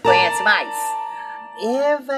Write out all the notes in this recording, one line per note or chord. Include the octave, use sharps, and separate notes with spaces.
A#4 D5 A5 A#5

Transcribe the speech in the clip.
conhece mais? Eva,